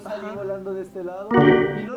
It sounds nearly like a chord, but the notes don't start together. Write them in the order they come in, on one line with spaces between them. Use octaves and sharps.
A#3 F#4 D3 G4